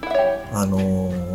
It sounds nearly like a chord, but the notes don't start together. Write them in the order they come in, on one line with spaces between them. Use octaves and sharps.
E4 F#5 E5 C#5 G4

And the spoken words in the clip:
あの、